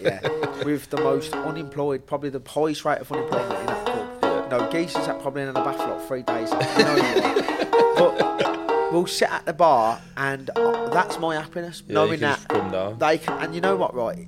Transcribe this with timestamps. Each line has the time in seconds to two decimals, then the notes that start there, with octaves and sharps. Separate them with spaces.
0.25 D#3
0.43 C#3
0.97 D#3
1.33 C#3
3.14 D#3
3.32 G3
3.51 G3
3.68 G#3
3.86 B3
4.23 C#4 E4
4.59 C#4 E4
4.95 C#4 E4
5.55 E4 G#4
5.79 E4 G#4
6.28 E4 G#4
6.52 D#4 G4
6.76 C#4 E4
7.00 B3 D#4
7.25 C#4 E4
7.48 D#4 G4
7.73 G4 A#4
7.97 E4 G#4
8.21 E4 G#4
8.45 E4 G#4
8.69 G4 A#4
10.56 A#3
10.74 A#3
10.92 G#3
11.10 E3
12.50 D#3
12.55 E3
13.28 C#3
13.64 D#3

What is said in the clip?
Yeah, with the most unemployed, probably the highest rate of unemployment in that pub. Yeah. You know, geezers that probably in a bath for like three days, and you know you are. But we'll sit at the bar, and uh, that's my happiness, Yeah, knowing you can that just come down. they can, and you know what, right?